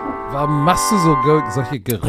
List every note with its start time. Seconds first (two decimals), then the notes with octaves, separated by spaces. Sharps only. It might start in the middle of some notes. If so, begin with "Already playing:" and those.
Already playing: A3 E4 G4
0.35 B3 D4 G4 C6
1.18 B3 D4 F#4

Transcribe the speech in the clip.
Warum machst du so solche Geräusche?